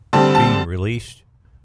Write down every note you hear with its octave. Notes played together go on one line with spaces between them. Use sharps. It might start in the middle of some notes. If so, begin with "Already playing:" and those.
D3 G3 C4 A5
A5